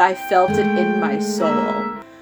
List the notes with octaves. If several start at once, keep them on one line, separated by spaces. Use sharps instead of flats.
G5
G#3 A3
A#3 E5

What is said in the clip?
I felt it in my soul.